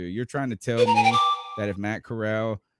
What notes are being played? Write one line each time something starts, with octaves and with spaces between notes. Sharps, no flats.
B4
A#5
G#5
G5
D6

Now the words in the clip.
You're trying to tell me that if Matt Corral